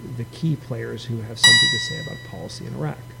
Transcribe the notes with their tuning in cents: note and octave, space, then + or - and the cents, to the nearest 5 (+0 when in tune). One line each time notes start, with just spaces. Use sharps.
B5 -30